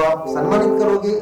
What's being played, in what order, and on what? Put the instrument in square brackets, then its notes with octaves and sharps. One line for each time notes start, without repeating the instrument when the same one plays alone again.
[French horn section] C4 G4 A4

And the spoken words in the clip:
आप सम्मानित करोगे,